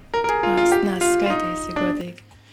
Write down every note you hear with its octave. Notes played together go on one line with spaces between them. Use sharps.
A#4
A#4
G#4
F4
F4
G4
F4
F4
D#4
D4